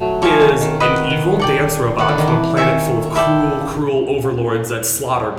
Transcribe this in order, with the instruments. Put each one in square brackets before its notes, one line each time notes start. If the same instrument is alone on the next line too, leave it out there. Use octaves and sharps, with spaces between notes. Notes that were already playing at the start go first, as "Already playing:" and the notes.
Already playing: [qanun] F#3 A3
[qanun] F3 [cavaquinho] A4 C#5 F5 G#5
[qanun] D#3
D#3
[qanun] D#3 [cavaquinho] B4 D#5 F#5
[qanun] D#3
[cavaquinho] A4 D5 G5
[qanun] D#3 [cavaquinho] B4 D5 F#5
[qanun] D3
D#3
E3
[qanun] D#3 [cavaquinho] C#5 E5 G#5 C#6
[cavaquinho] E4 A4 D5 G5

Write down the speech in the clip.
is an evil dance robot from a planet full of cruel, cruel overlords that slaughter